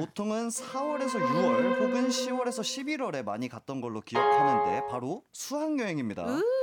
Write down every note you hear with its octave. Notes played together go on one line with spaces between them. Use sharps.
B3 C5
G#4 C#5 F5 G#5 A#5 C6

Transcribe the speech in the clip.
보통은 4월에서 6월 혹은 10월에서 11월에 많이 갔던 걸로 기억하는데 바로 수학여행입니다.